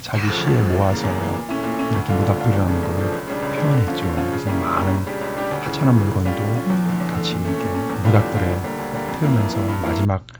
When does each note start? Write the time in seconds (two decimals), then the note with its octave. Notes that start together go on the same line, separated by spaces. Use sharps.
0.14 D2
0.29 C#3 F3 A3
0.45 D2
0.59 C#3 F3 A3
0.74 E2
0.89 C#3 E3 A#3
1.04 E2
1.19 C#3 E3 A#3
1.34 A#2
1.49 A3 C#4 E4
1.63 A#2
1.78 A3 C#4 E4
1.93 D2
2.08 D3 A3 D4 F4
2.23 D2
2.38 D3 A3 D4 F4
2.53 E2
2.68 C#3 F3 A3 D4
2.83 E2
2.98 C#3 F3 A3 D4
3.12 C#2
3.27 C#3 G3 D4
3.42 C#2
3.57 C#3 G3 D4
3.72 D3
3.87 F3 C#4 F4
4.02 D3
4.17 F3 C#4 F4
4.32 C#3
4.47 G3 A#3 C#4 E4
4.62 C#3
4.76 G3 A#3 C#4 E4
4.91 C#2
5.06 C#3 G3 D4 G4
5.21 C#2
5.36 C#3 G3 D4 G4
5.51 D2
5.66 C#3 E3
5.81 D2
5.96 C#3 E3
6.10 D3
6.25 G3 C#4 F4
6.40 D3
6.55 G3 C#4 F4
6.70 E2
6.85 D3 A3
7.00 E2
7.15 D3 A3
7.30 A#2
7.45 A3 C#4
7.59 A#2
7.74 A3 C#4
7.90 E2
8.05 D3 G3 D4 F4
8.20 E2
8.34 D3 G3 D4 F4
8.49 D2
8.64 D3 G3 A#3
8.79 D2
8.94 D3 G3 A#3
9.08 F2
9.23 E3 A#3 E4
9.39 F2
9.53 E3 A#3 E4
9.68 G2
9.83 E3 A#3 E4